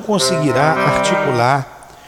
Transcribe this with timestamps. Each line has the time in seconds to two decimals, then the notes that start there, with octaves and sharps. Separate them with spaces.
0.19 C3
0.47 C3
0.76 G3
1.04 D#3